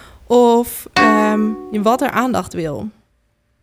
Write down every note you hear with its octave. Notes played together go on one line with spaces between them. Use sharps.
D4 F#4 G4 B4